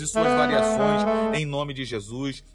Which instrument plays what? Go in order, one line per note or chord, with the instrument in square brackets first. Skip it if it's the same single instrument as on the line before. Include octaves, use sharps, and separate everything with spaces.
[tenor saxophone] A3
B3
A3
G#3
A3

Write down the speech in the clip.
e suas variações em nome de Jesus.